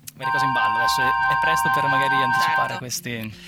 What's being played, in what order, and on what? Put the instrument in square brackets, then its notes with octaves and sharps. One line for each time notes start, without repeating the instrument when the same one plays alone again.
[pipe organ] G5 A#5 C6 G6